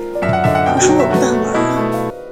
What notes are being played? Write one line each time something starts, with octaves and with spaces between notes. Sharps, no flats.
F#2 E5
F#5
D3 E5
F#5
B2 G5
G5
F#3 G5
E5
A3 F#4
A3
B2 E4
A3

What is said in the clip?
可是我不敢玩啊。